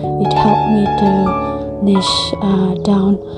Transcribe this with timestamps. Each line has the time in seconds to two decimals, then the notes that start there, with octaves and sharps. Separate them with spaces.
0.25 G#5
0.36 A5
0.48 G#5
0.86 G#5
0.98 G#5
1.06 A5
1.26 D6
1.95 B5
2.07 C#6